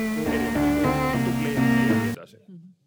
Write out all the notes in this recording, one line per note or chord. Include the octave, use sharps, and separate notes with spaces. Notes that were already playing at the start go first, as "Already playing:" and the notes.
Already playing: A3
D#3
D2 D3 A#3
D2 D3 D4
D#3
D2 D3 C4
C2 C3 A#3
C2 C3 A#3
A2